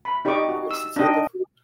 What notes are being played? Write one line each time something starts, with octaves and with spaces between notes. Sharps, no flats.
B5
D#4 G4 D5 D#5 C#6 D6
F#4
E6
D4 D#4 D#5 G5